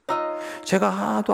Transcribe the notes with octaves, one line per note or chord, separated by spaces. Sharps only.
D#4 F4 C#5 D#5 A#5 E6